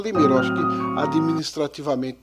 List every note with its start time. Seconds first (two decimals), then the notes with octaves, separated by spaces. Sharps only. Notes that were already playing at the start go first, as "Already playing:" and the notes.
0.14 A2 F#3 C4 D#6
0.36 F6
0.58 D#6
0.80 C#6
1.02 A#5